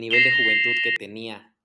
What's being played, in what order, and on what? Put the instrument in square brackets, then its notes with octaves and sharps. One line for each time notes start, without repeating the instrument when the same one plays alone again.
[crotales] A#6 C7 E7 F7 G7